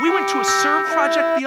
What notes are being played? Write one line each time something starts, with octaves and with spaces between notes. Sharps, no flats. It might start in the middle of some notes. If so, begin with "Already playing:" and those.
Already playing: B5 E6 A#6 C#7
G4
E6 G6 A#6
E4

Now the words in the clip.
we went to a serve project the